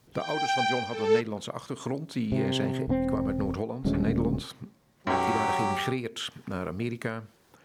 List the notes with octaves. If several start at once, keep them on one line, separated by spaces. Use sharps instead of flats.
G5
A4
C3
E1 G#2 C4
D#1 D2 G#3 C#4
B1 F#2 F#3 G4